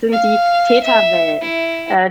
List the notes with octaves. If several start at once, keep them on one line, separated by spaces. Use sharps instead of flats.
F5
E5
E4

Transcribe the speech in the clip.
sind die Theta-Wellen, äh,